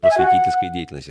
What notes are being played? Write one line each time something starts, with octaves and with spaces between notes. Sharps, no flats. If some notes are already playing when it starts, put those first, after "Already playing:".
E5
G#5
F#4
F#5